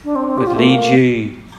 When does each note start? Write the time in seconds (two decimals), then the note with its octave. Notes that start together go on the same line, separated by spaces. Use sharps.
0.05 D4
0.16 C4
0.28 C4
0.38 G4
0.47 F4
0.55 A3
0.63 A#3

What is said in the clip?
would lead you